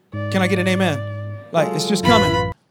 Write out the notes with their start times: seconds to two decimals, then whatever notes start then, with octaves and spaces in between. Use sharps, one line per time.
0.13 G#2 D5
1.57 F#3 G#3 F4 A4
2.03 A1 F#2 F4 B4 B5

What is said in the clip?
Can I get an amen? amen. Like it's just coming.